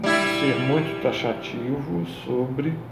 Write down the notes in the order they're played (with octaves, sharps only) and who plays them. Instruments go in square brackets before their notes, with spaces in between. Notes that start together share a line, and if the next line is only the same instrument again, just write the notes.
[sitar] G3 E4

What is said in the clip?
ser muito taxativo sobre